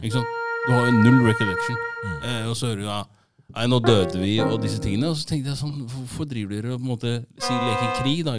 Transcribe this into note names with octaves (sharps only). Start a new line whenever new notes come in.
A#4 F6
F4 G4 C#5
D#3 C4 C#4 A#4
B3 C5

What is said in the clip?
Ikke sant? Du har jo null recollection. Eh, og så hører du ja, Nei, nå døde vi, og disse tingene. Og så tenkte jeg sånn, hvorfor driver dere og på en måte si leker krig, da?